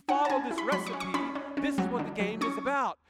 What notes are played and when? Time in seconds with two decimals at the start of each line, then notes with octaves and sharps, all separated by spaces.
0.09 D4 F#5
0.25 A5
0.30 C#4 G#5
0.51 E4
0.58 B5
0.72 F#3 B5
0.86 C#6
0.93 C#4
1.00 C#6
1.14 C#4 B5
1.35 C#4
1.57 C#4
1.78 F#3
1.99 D3
2.20 F#3
2.41 C#4 C#6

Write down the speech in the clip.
follow this recipe, this is what the game is about.